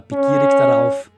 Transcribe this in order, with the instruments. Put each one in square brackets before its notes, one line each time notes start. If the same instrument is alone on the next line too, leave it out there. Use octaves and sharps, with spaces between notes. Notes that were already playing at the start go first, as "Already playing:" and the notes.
[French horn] C#4